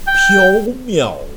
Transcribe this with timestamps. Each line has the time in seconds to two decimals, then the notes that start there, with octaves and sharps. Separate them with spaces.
0.07 G5